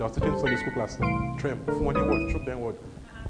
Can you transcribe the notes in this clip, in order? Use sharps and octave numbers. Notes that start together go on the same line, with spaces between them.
G3 A4 C5
A5 F#6 A#6 B6 C#7
C2 A2 E3 F5 C6 D7
D3 A3 A#4
C2 B4 C#5 D#6
E4 D#7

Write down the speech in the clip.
I was teaching Sunday school class. Trem, fún wọn word, choke them word.